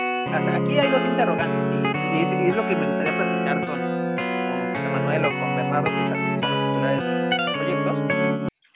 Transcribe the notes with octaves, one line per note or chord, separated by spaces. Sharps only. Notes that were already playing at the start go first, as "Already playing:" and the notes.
Already playing: B3 F#4
C#3 F3 G#3
F3 A3 C#4 G#4
C#3 F#3 A3
G#4
D3 F#3 B3 F#4
F#3 A3 C#4
F3 A3 C#4 F#4
F3 B3
F#3 B3 F4
C#3 F3 A3 C#4
G#4
C#3 F#3 B3 F#4
C#3 F#3 A3 C#4 G#4
A4
C#3 G#3 C#4 B4
F3 B3
F#5
F5
D5
D3 G#3 C#4 C#5
D3 F#3 A3 C#4 C#5